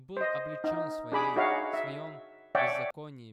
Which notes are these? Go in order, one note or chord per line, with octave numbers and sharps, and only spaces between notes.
C5 D#5
D#4
D4 G#4 B5 D6
D#4 F#4 G#4 C#5 E5 F5
E5
C#5 D5 E5 F#5 G5